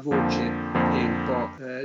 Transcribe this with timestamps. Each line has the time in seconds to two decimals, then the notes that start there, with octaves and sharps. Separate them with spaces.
0.11 F2 D3 F3 A#3
0.75 F2 D3 F3 A#3